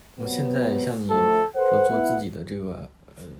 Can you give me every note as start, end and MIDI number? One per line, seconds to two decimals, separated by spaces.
0.19 0.92 48
0.19 0.92 54
0.19 0.92 59
1.10 1.40 38
1.10 1.40 53
1.10 1.40 57
1.10 1.47 69
1.56 1.86 69
1.56 1.86 71
1.56 1.86 72
1.56 2.20 78
1.90 2.18 59
1.90 2.18 64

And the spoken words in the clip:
我现在像你说做自己的这个呃